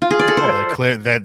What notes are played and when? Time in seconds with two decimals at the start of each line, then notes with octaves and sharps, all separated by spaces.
0.02 F4
0.11 G#4
0.19 D5
0.28 A4
0.37 C5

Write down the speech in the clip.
Well, they clear that.